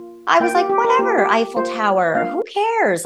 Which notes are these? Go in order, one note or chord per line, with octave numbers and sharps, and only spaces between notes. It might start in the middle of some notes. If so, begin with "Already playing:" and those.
Already playing: A#3 F4
A#3 F4 G5
G4
G4
A#4
A#3 F4 G4
G4
A#3 F4 C5
A#3 D4 F4 F5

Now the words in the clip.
I was like, whatever, Eiffel Tower, who cares?